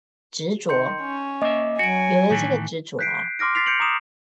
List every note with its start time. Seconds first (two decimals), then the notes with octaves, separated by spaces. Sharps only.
0.69 D#3 C6 G6 C#7
1.02 C#4
1.42 A#3 D#5 E5
1.79 F#3 F#4 G#5 C#7 D7
2.30 A2 D#3 E3
2.99 F#6 G6 B6 C7 D7
3.39 C6 D6 F6 A#6 D7
3.55 A6 B6 C7 F7
3.66 G6 C#7 D7 F7 F#7
3.80 A#5 D6 D#6 E7 F7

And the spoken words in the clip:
执着。有了这个执着啊，